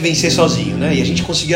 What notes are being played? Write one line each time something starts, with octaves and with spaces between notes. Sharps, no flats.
F2 C3 F3 B3 D4 G4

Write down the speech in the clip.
vencer sozinho, né? E a gente conseguir